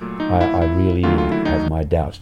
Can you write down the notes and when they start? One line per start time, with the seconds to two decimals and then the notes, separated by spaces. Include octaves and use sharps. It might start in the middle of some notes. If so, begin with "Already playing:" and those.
Already playing: A#2 F#3 A3
0.20 D#4
0.41 E4
0.62 E4
1.03 D#2 D3 F#3 A3 F4
1.18 F4
1.32 E4
1.45 D#4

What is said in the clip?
I, I, really have my doubts.